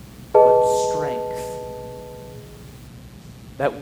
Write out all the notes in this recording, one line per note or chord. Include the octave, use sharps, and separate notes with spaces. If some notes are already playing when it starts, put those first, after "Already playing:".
G#4 B4 D#5 A5